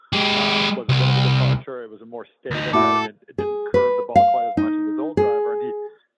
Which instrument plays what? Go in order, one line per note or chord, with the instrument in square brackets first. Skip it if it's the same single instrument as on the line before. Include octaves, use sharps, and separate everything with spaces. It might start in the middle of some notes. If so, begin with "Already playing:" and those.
[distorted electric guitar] G#3 G4
C2
[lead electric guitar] D2 D#4
[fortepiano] A2 E4 F#4 [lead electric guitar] A4 [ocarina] D6
[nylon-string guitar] G#4
B4
F5
D#4
G#4